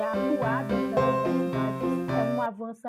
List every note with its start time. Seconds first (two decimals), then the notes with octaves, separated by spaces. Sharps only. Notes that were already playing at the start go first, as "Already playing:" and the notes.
Already playing: D5
0.13 G3 C4
0.42 C3
0.69 G3 C4
0.97 C3 C5
1.25 F3 C4
1.53 C3
1.81 F3 C4
2.08 C3 D5